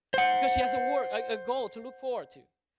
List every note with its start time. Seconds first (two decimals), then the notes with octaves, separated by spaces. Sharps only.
0.14 C5 F#5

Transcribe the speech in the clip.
because she has a work, a, goal to look forward to.